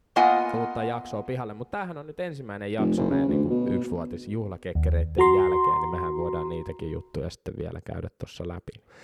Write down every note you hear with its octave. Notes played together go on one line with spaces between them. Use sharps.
A#3 B3 F4 D#5 F#5 G#5
F1
F#1
C#3
D2
B2
D#2
F#4 A#5 C6